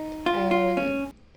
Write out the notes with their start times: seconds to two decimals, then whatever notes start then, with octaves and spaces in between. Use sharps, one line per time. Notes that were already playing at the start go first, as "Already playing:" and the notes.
Already playing: D#4
0.26 F4
0.51 F4
0.77 C#4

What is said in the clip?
Euh,